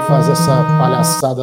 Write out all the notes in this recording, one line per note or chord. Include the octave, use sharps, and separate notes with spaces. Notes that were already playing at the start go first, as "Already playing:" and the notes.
Already playing: D#4 D#5
D#3
E3
E3
C#3
D#3
D#3
E3
E3